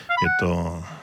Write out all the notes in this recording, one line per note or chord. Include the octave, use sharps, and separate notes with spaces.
F5
B5
F#5